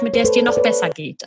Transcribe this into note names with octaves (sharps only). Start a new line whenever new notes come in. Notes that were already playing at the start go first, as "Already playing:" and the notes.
Already playing: C#5
C5
A4 B4
D5
B4 C#5